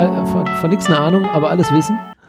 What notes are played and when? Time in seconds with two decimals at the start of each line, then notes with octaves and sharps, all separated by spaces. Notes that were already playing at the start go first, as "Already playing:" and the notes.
Already playing: F#3 A3 C#4
0.46 E5
0.85 D5
1.24 G#4
1.63 A4